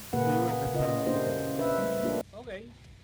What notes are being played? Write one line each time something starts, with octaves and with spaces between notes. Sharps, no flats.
A#2 C#3 A#3 G#4 B4 F#5
C#3 F4 D#5
A#3 C#4 D4 E4 G4 C5
D4 B4 E5
G3 A3
A#3 D4 F4 G4